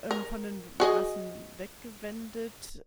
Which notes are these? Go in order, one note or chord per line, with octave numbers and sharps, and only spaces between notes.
A#4
F#4 G#4 D#5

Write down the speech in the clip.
ähm, von den Rassen weggewendet,